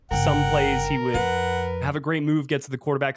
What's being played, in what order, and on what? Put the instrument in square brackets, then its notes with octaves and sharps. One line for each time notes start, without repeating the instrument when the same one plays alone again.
[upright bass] G1 C#3 [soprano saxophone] A#4 [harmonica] F#5 [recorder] G5
[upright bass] F2 [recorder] B4 [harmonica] F#5